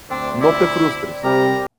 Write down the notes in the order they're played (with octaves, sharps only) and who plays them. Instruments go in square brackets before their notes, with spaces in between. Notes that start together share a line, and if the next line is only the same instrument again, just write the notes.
[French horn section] D2 [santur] C4 [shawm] D4
[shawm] E4 [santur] D5
[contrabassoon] C3 [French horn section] G3 [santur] G4 A#4 D5 [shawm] A#5